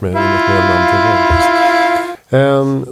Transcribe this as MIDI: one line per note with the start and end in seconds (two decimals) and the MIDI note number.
0.15 2.11 64
0.15 2.11 65
0.15 2.11 77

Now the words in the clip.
mig en del namn tidigare. Ehm,